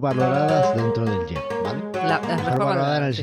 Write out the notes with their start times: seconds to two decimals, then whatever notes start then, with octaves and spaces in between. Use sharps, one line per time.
0.11 G#3
0.20 F#3
0.34 F#3
0.48 F#3
0.63 G#3
0.78 A#3
1.07 A#3
1.36 C#4
1.50 A#3
1.65 G#3
1.94 F#3
2.09 G#3
2.23 A#3
2.38 B3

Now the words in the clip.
valoradas dentro del jet, ¿vale? La, las Mejor, mejor valorada en valoradas, el sí.